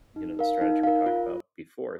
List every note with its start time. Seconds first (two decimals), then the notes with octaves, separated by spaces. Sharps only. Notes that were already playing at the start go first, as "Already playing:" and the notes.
0.16 D#4
0.39 A#4 F5
0.61 D#4
0.83 A#4 F5
1.06 F4